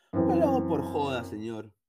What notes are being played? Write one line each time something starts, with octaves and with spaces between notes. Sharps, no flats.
F#2 E3 C4